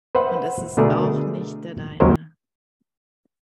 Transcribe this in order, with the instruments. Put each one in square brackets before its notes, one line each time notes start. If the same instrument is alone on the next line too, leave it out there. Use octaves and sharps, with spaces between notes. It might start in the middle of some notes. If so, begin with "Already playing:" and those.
[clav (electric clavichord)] B4 C5 E5 F#5
B2 D3 A3 G#4 A#4
D#2 C#3 F#3 G#3 A#4 C5